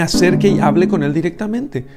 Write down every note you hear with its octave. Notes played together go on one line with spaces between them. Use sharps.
G#3 B3 D4
D3
G#3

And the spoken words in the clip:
acerque y hable con él directamente.